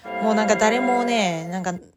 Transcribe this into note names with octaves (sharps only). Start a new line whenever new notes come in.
A2 C3 G3 A#3 F5